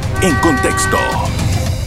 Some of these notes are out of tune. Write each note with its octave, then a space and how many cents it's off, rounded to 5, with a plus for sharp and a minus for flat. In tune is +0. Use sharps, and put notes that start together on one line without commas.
G4 -40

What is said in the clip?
En Contexto.